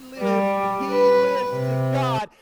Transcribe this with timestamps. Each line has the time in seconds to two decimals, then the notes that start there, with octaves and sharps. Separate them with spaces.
0.19 G3
0.89 B4
1.51 C3